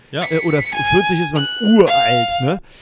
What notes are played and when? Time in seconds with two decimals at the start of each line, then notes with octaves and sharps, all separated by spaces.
0.22 B6 C#7
0.74 G#5
1.36 F#6
1.86 F5